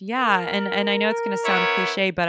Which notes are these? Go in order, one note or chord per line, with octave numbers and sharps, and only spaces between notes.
A#4
B3 E4 C#5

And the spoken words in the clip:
Yeah. And and I know it's going to sound cliche, but